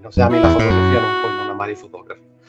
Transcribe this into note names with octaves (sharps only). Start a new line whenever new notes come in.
F#2
E4
E2
A2
F#2 F#4